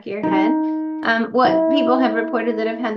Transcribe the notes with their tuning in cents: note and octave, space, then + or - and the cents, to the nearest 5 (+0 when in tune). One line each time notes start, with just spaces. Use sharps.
D#4 +10
E4 -35